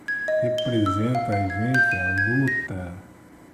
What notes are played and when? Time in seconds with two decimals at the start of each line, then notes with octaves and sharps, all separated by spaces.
0.08 G#6
0.28 D#5
0.58 G7
0.86 E6
1.15 F5
1.32 F5
1.50 G#6
1.74 G6
1.92 D#7
2.18 G#6
2.48 A#6